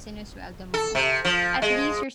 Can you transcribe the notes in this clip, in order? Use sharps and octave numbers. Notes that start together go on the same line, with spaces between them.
A4
C3
F3
G#3